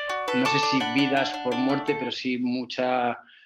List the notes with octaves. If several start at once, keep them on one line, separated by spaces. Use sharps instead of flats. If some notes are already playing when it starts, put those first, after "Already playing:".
Already playing: D5
F#4
A4 B4
A4 A5 D6
D4
D4 F#5 B5
D4
D4
D4
D4
A3
A4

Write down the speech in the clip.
no sé si vidas por muerte, pero sí mucha,